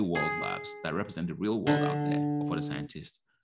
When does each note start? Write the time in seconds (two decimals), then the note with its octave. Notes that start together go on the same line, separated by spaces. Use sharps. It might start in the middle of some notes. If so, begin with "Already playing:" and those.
0.15 G#4
1.67 D3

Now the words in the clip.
world labs that represent the real world out there of what the scientists